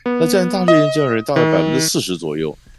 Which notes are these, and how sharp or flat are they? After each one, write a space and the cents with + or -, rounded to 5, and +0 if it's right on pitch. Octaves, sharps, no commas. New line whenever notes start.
B3 -20
D#5 +20
D#3 +40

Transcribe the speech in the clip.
那在大学研究人大概百分之四十左右，